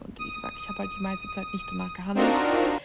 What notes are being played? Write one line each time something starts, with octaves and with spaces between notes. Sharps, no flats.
D#6 D#7
C4 D4 D#4 F4 F#4 A#4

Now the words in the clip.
Und wie gesagt, ich habe halt die meiste Zeit nicht danach gehandelt.